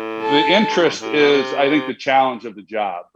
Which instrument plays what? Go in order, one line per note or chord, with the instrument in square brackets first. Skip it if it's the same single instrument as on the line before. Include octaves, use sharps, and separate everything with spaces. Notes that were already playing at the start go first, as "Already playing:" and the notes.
Already playing: [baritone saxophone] A2
[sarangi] A4
[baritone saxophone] G2
A2
B2
C3